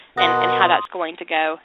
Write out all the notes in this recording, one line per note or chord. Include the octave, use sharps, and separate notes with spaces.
B2 A#4 F#5 A#5 C6 D#6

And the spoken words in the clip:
and and how that's going to go.